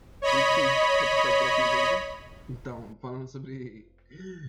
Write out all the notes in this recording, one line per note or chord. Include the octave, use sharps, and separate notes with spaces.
C#5 D#5 B5